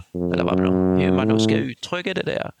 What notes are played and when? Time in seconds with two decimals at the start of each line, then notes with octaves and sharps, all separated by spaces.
0.15 F2
0.51 F#2
1.21 A2